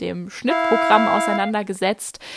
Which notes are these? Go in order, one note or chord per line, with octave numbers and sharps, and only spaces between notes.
E4 F5